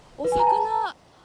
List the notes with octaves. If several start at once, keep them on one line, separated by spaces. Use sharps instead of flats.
B4
G#5
A#5
A5